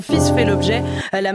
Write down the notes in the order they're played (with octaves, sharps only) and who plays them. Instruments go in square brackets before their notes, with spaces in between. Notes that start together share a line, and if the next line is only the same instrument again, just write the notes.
[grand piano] F2 C3 G#3 D4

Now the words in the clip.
fils fait l'objet. La